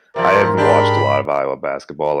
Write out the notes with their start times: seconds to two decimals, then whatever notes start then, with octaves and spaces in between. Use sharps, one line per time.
0.16 G#2 C3 F3 A#4 D5
0.57 G#3 D4 G4 B5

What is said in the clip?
I haven't watched a lot of Iowa basketball.